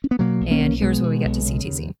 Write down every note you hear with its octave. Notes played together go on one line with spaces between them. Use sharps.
C#4
B3
B2 F#3 A#3
B1
A#3 C#4
B1
B2 G#3 B3
B2
B1
C#3
D#2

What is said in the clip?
And here's where we get to CTZ.